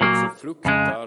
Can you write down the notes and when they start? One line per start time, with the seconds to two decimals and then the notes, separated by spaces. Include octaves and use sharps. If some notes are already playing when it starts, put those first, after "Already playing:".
0.01 A#2 F#3 A#3
0.65 F2 C#3 G#3